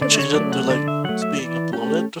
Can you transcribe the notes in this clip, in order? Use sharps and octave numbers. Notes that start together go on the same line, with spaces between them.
D3 D5
C#5
F#3 A3 D5
F#5
D3 D5
E5
F#3 A3 F#5
E5
E3 D5
A3 C#4 G4